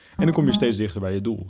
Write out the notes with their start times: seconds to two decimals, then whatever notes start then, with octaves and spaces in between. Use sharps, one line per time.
0.19 G3
0.49 G#3